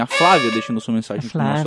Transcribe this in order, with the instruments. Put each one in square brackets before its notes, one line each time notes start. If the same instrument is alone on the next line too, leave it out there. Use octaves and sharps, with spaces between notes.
[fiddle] C#5 D5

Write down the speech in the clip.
A Flávia deixando a sua mensagem no nosso.